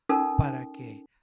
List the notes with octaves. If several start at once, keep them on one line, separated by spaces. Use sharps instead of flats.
C#4 D#4 A4 A#4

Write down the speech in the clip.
para que